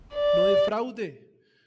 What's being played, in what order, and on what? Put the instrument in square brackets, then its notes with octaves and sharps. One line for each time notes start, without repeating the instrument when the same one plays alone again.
[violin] D5